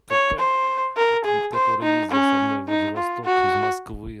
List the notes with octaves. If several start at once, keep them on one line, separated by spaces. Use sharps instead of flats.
C#5
C5
A#4
G#4
C5
D#4
C#4
D#4
F4
F#4